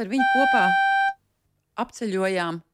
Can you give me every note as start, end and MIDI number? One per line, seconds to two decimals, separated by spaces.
0.19 1.08 79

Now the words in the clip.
ar viņu kopā apceļojām